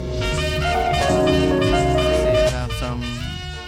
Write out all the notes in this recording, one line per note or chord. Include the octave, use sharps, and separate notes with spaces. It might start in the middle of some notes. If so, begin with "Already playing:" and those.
Already playing: F2 C#3 F#3 B3 D#5
F5
F#5
F5
C#5
F1 D#2 D#3 F#3 C#4 D#5
C#5
F5
D#5
D#5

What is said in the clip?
Let's see, have some.